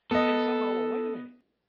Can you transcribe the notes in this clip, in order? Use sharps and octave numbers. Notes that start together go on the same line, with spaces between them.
B3 A4 D#5